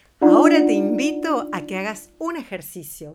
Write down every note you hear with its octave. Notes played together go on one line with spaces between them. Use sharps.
D4 D#4 F4 D5 F#5 A#5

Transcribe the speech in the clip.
ahora te invito a que hagas un ejercicio.